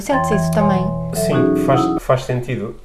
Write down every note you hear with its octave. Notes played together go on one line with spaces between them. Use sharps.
F2 E3 C#5 G5 C6 A6
E3
B2 C#5 G#5 C6
F#3 A4 E5
C#4 D#4 F#4 G#4
E4 F#5 D#6 E6